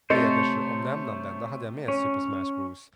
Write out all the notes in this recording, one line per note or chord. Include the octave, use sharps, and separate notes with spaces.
C3 A3 C5 C#5 D#5 A5
C#4 C#5